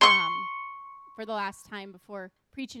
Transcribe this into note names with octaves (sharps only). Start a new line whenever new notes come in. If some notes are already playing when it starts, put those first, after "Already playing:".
C6 C#6